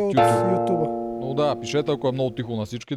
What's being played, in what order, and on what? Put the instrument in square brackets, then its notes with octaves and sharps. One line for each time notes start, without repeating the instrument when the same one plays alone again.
[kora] A#2 A4 [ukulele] F5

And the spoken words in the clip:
от от YouTube. YouTube. Но да, пишете, ако е много тихо на всички,